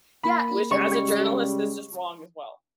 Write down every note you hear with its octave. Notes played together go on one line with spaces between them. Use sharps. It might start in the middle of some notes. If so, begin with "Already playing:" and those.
A#3 B5
C#3 G3 G#3 C#6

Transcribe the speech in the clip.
yeah, which as a journalist see, is just wrong as well.